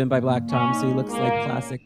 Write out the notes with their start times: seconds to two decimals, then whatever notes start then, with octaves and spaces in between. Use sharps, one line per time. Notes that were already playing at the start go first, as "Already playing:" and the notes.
0.10 A#2
0.29 A#2
0.49 A#2 C#4
0.69 D#4
0.88 G#3
1.08 A#3 F4
1.28 A#2
1.47 C#4